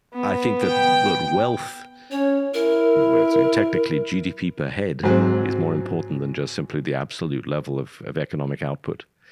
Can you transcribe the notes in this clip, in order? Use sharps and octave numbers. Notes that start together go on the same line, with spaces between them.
B3
G5
C#4 C#5
E4 A#4
G#2 F#3 C4